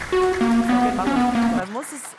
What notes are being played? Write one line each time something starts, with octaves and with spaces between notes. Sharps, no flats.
F#4
A#3
B3
C#4
B3
A#3